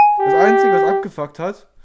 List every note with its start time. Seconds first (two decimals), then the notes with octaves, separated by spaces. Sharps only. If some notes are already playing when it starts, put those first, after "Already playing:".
Already playing: G#5
0.20 G4